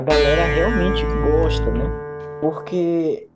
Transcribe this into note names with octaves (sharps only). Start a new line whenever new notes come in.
A1 D3